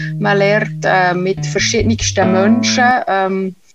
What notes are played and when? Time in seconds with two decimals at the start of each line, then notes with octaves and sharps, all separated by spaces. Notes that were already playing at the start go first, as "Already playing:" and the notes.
Already playing: D#3
1.37 D3
1.58 A2
1.80 G2
2.00 G2
2.22 A2